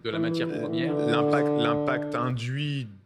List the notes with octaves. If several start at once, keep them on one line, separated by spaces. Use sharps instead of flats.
E3
E3
D3
E3
D3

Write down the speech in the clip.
De la matière première L'impact, l'impact induit